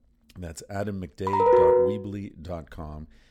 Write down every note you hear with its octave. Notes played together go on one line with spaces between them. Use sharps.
B5
A#5
A#4
B4
F#4